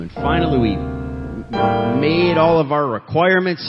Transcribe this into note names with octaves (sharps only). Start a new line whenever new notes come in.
D2 C3 G3 A#3 F5
A2 G3 A#3 G5
A5